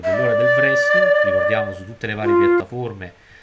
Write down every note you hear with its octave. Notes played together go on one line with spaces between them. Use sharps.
E5
D5
F4